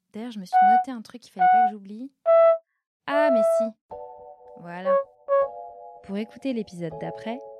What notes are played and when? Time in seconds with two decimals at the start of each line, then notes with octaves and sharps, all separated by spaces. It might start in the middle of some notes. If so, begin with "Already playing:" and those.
0.53 F#5
1.40 F#5
2.27 E5
3.13 E5
4.85 C#5
5.29 C#5